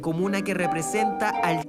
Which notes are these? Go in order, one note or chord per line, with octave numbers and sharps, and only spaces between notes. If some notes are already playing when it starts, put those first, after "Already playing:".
D4 E4 C#5
G4 C#5 D5 G5
A#4 G5
A4 F5 G5 A#5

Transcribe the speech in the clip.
comuna que representa al